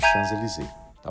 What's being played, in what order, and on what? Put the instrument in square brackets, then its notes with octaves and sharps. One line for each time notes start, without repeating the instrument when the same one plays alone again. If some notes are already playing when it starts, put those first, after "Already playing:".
[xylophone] E5 G#5 A#5 G6 G#6 D#7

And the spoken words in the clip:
Champs-Élysées, tá